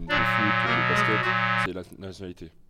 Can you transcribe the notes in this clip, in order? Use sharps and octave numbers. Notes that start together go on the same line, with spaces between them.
A#2 F#3 D4 D5
B2 F#3 A#3 A#4
G#3 G#4
A#2 F#3 F#4